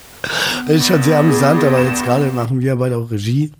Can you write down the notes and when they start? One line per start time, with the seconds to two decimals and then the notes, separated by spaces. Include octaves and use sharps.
0.41 B3
0.79 G2
1.28 G#4
1.78 E7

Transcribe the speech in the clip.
Das ist schon sehr amüsant, aber jetzt gerade machen wir beide auch Regie.